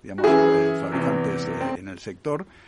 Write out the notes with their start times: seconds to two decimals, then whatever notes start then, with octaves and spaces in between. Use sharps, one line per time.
0.18 F#4
0.24 F#2 E3 E4 G#4
0.92 E2 C3 E3
1.60 C4